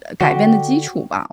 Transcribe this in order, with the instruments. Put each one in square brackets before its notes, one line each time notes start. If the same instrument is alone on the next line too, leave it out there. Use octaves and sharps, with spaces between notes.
[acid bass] D3 [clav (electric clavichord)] F#4 [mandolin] G4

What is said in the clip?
改变的基础吧？